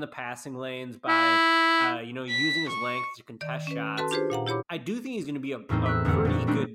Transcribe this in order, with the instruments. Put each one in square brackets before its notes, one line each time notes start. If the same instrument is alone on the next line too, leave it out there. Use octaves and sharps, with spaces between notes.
[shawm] E4
[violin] B6
C#6
[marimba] D#3 D5
C#4 B4
F#4 A4 B4 A5 C6
D4 F4 G4 G#4 B4 C5
A#2 F5 F#5 A#5
E4 G4 C#5 B5 D6
[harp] E2 A2 E3 A#3 C4 D#4
E5 E6 F#6
G1 F2 C#4 F#5
A#2 D4 F#4
G3 A3 C4 D4 D#4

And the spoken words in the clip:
the passing lanes, by uh, you know using his length to contest shots. I do think he's going to be a, a pretty good